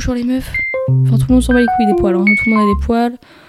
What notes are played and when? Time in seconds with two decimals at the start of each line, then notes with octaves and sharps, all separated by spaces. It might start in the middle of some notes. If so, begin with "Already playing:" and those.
0.54 C7
0.74 C5
0.88 C3
1.30 A#1
1.51 G6
1.68 F#5
1.92 F4
2.27 C#7
2.56 C6
2.73 C#2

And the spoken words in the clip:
sur les meufs. Enfin, tout le monde s'en bat les couilles des poils, hein. tout le monde a des poils.